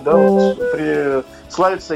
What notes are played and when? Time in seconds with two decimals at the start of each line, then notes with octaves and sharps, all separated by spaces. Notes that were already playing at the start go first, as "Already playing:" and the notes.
0.12 G3 C5
0.35 C5
0.59 B4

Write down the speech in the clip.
да, вот, при, славятся